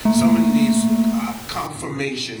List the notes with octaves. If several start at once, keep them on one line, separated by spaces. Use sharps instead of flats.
A3 A#3